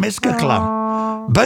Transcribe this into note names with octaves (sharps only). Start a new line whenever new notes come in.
B3
A#3
A3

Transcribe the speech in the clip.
més que clar. Va